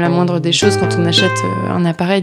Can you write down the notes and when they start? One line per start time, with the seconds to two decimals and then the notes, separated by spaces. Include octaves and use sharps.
0.05 C#3
0.62 G#2 G4
0.83 A2
1.17 C5